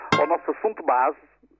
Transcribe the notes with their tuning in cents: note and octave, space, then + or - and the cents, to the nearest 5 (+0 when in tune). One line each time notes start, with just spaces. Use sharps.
C5 +35 F5 +0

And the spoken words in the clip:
ao nosso assunto base,